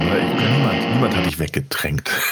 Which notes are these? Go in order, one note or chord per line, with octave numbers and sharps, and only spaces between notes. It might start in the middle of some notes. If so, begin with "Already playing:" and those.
Already playing: A2 F3 A#3 C#4
A2 F3 A#3 C#4
F3 C#4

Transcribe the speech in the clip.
Ne? Ich, Okay. Niemand, niemand hat dich weggedrängt.